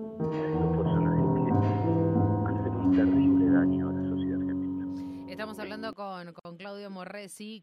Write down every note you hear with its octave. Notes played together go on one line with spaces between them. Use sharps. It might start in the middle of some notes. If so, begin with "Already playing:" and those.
Already playing: A3
D#3
E2
E1
C3
G#2
E3
G#2
C4
F#2
C#3
F#2